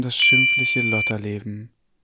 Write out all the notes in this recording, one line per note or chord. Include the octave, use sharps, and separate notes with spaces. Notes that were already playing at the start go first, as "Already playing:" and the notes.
D7 F#7